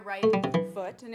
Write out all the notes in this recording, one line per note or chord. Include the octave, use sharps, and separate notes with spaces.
A3
G3
C3
E3